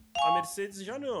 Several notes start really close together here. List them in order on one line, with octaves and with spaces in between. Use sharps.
F5 G#5 C#6